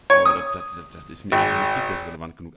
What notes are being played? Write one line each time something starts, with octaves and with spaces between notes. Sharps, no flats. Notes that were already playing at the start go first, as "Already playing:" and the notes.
C#5
D#6
G#1